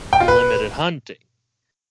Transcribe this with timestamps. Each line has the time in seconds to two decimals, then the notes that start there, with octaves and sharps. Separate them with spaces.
0.13 G5
0.20 F4
0.28 B4